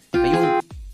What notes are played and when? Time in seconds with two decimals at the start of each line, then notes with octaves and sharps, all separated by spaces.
0.14 F4 G4
0.33 G#4
0.43 C4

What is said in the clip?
Hay un